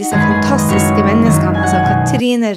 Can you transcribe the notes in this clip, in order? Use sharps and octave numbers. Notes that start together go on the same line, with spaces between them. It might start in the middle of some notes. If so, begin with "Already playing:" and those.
Already playing: D#4 F#4
G#1 F#2 D#3 G#3 G#4
B4
G#4
D#5
F#1 F#2 D#3 F#3 C#5
F#1 F#2 D#3 F#3 D#5
G#5
F#5
G#5
B1 B2 G#3 G#5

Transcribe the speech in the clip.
disse fantastiske menneskene. Altså Katrine,